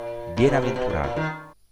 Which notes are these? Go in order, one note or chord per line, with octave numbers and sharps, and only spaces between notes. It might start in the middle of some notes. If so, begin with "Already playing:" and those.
Already playing: A#2
A#2
B2
C3
B2
A2
A#2
D#3